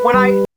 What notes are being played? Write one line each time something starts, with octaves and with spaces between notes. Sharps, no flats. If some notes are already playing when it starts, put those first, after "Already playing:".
Already playing: B4
G3